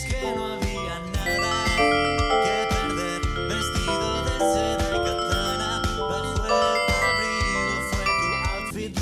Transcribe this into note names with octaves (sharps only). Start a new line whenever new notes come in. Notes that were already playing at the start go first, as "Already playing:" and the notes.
Already playing: C7
G4 B4 E5 A5
B4 E5 B5 D6
F4 C5 F5 B6
D6
E6
C7
D4 A4 D5 F5 D6 D7
F6
E6
D6
A4 C5 E5 G5 E6
D4 F4 A4
F4 A4 C5 F5 F6
F6
E6
E4 G4 B4 E5 B5 F6
E4 B4 D5 G5
F4 A4 D5 F5 C6 F6
E6
E6
F6
F4 C5 G5 E6
A4 D5 G5 B5
B4 D5 F5 B5 D6
E6
C7
C7
B4 E5 B5 D6 B6
B4 D5 A5 C6
G4 C5 E5 B5 D6 D7